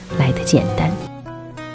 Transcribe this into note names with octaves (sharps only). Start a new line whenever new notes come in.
F#2 F3 F#4 C5
G#2 D#4 G5
D2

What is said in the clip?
来的简单。